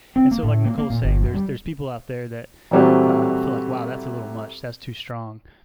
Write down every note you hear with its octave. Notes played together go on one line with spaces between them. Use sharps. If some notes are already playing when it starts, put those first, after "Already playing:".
C4
A#3
A2
A#3
A#3
A#2
G1
F#2
G3
A#2 E3 F#3 G3 A3 C4